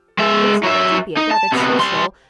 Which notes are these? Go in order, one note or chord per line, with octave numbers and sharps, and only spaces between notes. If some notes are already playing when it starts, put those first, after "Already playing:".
G#3 E5
F#3 E5
D#4
A5
C3 B3
G3 C6